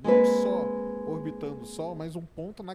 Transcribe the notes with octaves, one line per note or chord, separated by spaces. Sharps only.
G#3 A#3 C4 B4